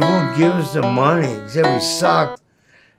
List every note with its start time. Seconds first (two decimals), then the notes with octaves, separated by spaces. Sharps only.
0.01 C#4 E4
0.42 G3
0.83 G3
1.23 C#4
1.64 E3 F#4
2.04 B3 F#4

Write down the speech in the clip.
won't give us the money. He said we sucked.